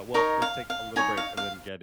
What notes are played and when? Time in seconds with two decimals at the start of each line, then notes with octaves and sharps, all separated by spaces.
0.14 D#4 A#4 C#5 D#5
0.42 F5
0.70 F5
0.96 D#4 C#5 G#5
1.17 F5
1.37 F5